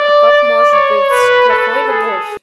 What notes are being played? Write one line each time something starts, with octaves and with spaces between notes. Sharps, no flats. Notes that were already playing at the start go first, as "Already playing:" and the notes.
Already playing: D5
D5
C#5
B4
A4
G#4